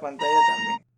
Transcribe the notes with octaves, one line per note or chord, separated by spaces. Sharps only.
A#5